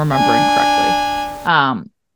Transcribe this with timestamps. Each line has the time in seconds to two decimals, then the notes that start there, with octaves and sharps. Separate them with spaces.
0.13 D4 G#5